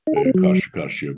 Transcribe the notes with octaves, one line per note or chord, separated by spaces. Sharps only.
D#4
G#4
C4
F#3